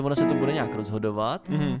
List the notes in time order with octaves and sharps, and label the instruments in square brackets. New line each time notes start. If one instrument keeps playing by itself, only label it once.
[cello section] F#3 B3 D#4 G#4 [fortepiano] E4
[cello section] F#3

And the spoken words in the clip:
ono se to bude nějak rozhodovat Mhm.